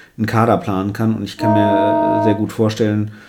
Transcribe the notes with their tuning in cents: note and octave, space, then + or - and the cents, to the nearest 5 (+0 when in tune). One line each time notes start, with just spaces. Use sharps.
A3 +25 D#4 +0